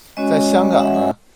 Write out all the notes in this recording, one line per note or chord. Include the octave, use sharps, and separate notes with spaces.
G#3 C#4 F#4 C#5 D#5
E5 F#5
G#5